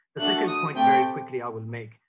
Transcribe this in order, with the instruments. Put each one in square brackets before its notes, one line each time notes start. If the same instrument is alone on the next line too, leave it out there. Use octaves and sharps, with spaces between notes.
[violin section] A3 D4 F#4 A4 F#6
D#6
A3 C4 G4 G5